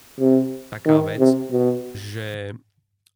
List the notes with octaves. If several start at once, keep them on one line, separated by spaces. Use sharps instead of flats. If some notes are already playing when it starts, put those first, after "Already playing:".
C3
D#3
C3
B2